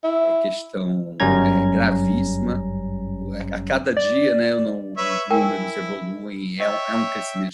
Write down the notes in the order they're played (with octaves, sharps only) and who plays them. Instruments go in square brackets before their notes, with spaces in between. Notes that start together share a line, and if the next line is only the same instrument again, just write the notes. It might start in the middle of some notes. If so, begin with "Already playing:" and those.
[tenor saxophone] E4
[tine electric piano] G1 F#2 G3 C#4 A#5 G#6
[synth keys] D5
[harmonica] B4 C#5 E5
[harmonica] E4 [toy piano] A#4 G5 G#5
[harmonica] C#5 E5 G5 [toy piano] D#5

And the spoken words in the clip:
é, questão é, gravíssima. A cada dia né, não, os números evoluem, é um, é um crescimento